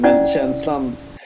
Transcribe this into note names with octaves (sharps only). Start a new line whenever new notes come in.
C#4 E4 D5 F#5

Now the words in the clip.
Men känslan,